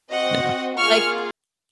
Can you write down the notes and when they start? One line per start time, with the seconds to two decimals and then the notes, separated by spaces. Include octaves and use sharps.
0.11 C4 F#4 D#5 F#5
0.78 A#3 F4 G#4 C#6 F6